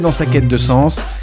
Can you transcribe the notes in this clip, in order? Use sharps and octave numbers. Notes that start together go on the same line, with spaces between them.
B2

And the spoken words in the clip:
dans sa quête de sens,